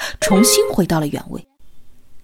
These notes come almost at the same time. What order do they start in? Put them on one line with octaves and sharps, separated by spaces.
D#5 A4 C5 G#4